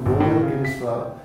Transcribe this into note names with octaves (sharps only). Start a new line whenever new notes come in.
G1
A2
C#3
B6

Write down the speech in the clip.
dlouhé roky myslel,